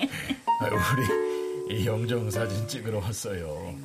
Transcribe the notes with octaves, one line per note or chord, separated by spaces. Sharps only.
A#5
D#5 C6 G#6
D4 F#4 A4 A#4
F4 D5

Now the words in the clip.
아, 우리 이 영정 사진 찍으러 왔어요.